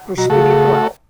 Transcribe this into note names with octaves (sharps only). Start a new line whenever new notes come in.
B2 F#3 A#5
C#3 A3 F#4 A4